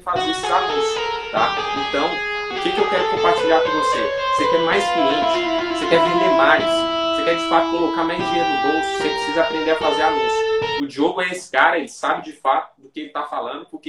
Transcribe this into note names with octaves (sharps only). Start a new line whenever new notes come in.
F#4
G#4
A4
A#4
G4
G#4
G#4
F#4
G4
G#4
A4
A4
B4
C5
C#5
C5
C5
B4
F4
E4
F4
E4
F4
E4
F4
E4
F4
E4
F4
E4
E4
G4
A#4
A4
A#4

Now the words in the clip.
fazer esses anúncios, tá? Então, o que, que eu quero compartilhar com você? Você quer mais cliente? Você quer vender mais? Você quer de fato colocar mais dinheiro no bolso? Você precisa aprender a fazer anúncio. O Diogo é esse cara, ele sabe de fato do que ele está falando, porque